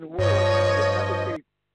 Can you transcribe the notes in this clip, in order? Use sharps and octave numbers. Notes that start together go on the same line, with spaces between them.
G2 F3 C#5 D#5